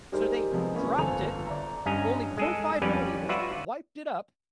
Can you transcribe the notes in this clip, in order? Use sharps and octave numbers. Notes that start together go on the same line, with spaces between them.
G3 D#4 G4 G#4 A#4 C5
C3 F3 G#3 B3
A#3 B3 C#4 E4 B4
G1 F2 A4 G#5 F7
D5 E5 A#5
G2 C#4 D#5 G#5 A#5
G#3 G#4 A4
F2 G3 C#4 B4 D5
F4 F#4 B4 D5 E5